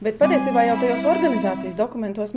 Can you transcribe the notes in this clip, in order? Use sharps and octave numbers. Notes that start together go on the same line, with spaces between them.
G3 C4 G#5 C6 D6
E4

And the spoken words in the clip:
Bet patiesībā jau tajos organizācijas dokumentos